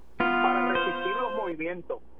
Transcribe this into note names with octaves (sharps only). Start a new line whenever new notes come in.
B3 F4
C5